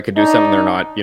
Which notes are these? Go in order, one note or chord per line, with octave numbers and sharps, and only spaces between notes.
D4 D#4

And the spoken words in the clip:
could do something or not, you